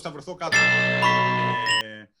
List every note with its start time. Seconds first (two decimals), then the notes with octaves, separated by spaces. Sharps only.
0.52 B1 A6 C7 E7
1.02 B5 C#6 B6
1.66 A#6 F7 F#7